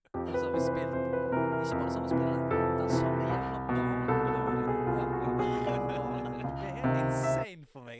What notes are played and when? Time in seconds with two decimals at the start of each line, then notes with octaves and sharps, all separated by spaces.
0.14 F2 G4
0.34 B4
0.53 C3 E3 C5
0.66 B4
0.73 C5
0.93 F2 C5
1.13 B4
1.25 B4
1.32 C3 A#4
1.37 E3
1.52 A#4
1.72 F2
2.11 C3 E3
2.51 F2 A4
2.90 C3 E3
3.30 C2
3.69 B2
4.08 C2 A4
4.28 A4
4.47 B2 A4
4.68 G#4
4.87 C2 F4
5.13 F#4
5.26 B2
5.39 G#4
5.65 C2 D5
6.05 B2
6.44 C#2
6.84 C3 D#3
7.23 E5